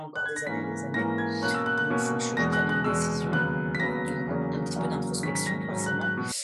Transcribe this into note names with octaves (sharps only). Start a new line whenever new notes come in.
F#6
G#6
A#6
G#2 E3 A#3 C#4 B6
G#2 E3 A#3 C#4 A#6
G#6
B2 A#3 C#4 F#6
E6
F#6
F#6
B2 A#3 C#4
E2 B2 G#3 A#6
F#6
F#6
E2 B2 G#3 E6
D#2 C#3 F#3 B3 F#6
B6
D#2 C#3 F#3 B3 A#6
E2 C#3 F#3 A#3 C#4
E2 C#3 F#3 A#3 C#4
G#2 D#3 F#3 C#4 B6
B6
A#6
G#2 D#3 F#3 C#4
F#6
F#6
B2